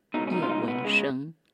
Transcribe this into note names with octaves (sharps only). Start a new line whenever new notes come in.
C#2 B2 D#4
C#4
D#4
F4
D#4
B3
C#3 G#3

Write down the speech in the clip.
叶文生